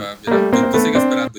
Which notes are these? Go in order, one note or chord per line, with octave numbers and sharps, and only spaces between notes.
A#3
G3 A3
A#3 C4
C4
A3 B3
C4 D4